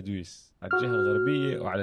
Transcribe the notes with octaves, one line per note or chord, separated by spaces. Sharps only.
F#4 F6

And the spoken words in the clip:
دويس. على الجهة الغربية وعلى